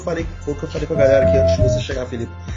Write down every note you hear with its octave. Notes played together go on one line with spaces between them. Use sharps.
D1 B3 E5
F2
E1 G#2 D#5